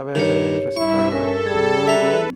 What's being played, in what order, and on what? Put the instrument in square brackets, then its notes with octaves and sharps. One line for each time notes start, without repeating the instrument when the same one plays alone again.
[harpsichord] G2 D#3 [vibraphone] G4 C#5
[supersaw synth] G2 E5 [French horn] E4 [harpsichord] C#6
[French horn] C#4 [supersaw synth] A4 [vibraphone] A#4
[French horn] G3 [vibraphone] G#4
[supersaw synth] B4 [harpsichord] E5 A#5